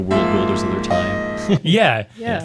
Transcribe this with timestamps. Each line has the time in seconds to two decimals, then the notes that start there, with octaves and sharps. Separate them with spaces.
0.11 G#2 F3 A#3 E5
0.90 D#5